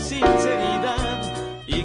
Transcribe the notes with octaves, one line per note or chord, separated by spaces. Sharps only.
A#3 D4 F4 F#4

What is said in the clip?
sinceridad y